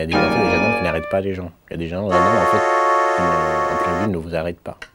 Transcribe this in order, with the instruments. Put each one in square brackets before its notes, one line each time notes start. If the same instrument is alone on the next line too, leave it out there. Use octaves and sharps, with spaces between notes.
[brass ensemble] F#1 A#3 [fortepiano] D#3 G3 F4 [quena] D5 [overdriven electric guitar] G#5
[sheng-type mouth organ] F4 F#4 A4 C#5 D#5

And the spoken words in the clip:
a des gens, en fait, des gendarmes qui n'arrêtent pas les gens. Il y a des gendarmes, en fait, qui, en pleine ville, ne vous arrêtent pas,